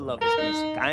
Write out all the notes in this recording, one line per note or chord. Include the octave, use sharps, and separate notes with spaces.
A#4
D#4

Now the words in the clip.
love his music. I